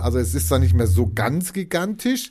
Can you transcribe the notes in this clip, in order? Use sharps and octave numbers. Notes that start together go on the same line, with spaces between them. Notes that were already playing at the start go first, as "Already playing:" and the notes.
Already playing: E2
F2
F2
A#2
A2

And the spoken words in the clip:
Also es ist zwar nicht mehr so ganz gigantisch.